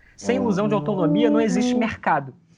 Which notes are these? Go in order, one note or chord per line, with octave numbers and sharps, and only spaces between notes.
G2
D3
D4
B3